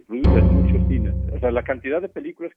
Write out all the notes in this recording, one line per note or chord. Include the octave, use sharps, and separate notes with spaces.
C2 F#2 F3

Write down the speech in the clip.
produce mucho cine. O sea, la cantidad de películas